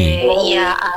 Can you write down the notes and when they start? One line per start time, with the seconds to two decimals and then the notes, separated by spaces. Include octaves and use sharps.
0.21 B2
0.28 F#3
0.35 G3
0.42 F2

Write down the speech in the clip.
eh, y a,